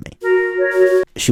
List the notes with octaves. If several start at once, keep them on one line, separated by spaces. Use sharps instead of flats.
F#4 A#4
A#4 C#5
F#4
F#4